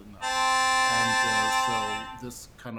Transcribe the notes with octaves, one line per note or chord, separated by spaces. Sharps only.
C4 A5